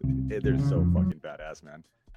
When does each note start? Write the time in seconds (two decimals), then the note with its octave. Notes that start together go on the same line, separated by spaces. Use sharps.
0.03 C2
0.44 C2
0.58 C#3
0.76 F2
0.97 F#3